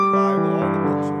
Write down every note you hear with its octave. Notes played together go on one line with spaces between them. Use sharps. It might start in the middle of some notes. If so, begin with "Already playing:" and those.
Already playing: G3 D6
G3
E3
G2
D3